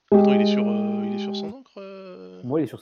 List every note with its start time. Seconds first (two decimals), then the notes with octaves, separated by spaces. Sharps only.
0.12 G#3 G4